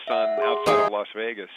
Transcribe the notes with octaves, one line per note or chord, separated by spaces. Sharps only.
E5 F#5
G#4 C6
D#4 G#4 E5 G5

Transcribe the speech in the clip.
son outside of Las Vegas.